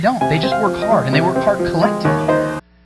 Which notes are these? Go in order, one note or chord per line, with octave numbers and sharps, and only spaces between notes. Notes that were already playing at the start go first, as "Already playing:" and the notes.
C3 G#5
C4
F5
F3
D#5
G#3
C3
C4
F3
G#3
D#2 C#5
D#4 C5